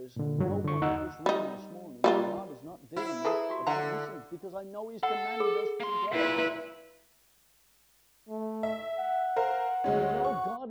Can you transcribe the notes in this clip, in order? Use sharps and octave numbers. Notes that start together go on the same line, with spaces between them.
A#2 D3
G2 D#3 F3 F#3
G2
D3 C#6
D#2 D#4 F#5 E6
G3 D#4
G3 A#3 F4
E4 C5 F#5
G#4 A4 B4 E5 A5 A#5
F#4 G4 D5
D3 F5 F#5 A#5
A4 F#5
G#4
A#3 C6
A#2 E4 B4
A3
E5
F#5
A#4 C5 F5
D2 G#3 C#4
C#6